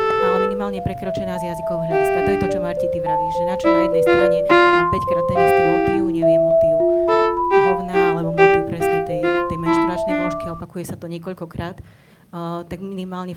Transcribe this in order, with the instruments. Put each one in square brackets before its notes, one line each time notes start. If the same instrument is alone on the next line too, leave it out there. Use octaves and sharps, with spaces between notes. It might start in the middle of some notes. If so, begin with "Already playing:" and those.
Already playing: [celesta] G4 [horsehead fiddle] A4
[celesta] B4
B4
F5
E5
A5
E5
[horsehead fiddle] G4 [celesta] F5
[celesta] D4
D5
C5
A5
C5
[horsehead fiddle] E4 [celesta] D5
[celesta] B4
[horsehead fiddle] F4
[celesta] D5
[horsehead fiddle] F4 [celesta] C6
[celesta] C6
C5
[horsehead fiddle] G4 [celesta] F5
[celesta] E4
E4
E5
E5
F4
[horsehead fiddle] A4 [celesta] B5
[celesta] B5
[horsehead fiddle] G4
[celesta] F5
[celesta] E4 [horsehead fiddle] G4
[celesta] D5
[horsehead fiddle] G4
[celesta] E4
[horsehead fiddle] G4 [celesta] F5
[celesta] C5
[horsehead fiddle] F4
[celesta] C6
[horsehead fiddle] E4 [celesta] A5
[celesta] E5
[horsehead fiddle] D4
[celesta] D6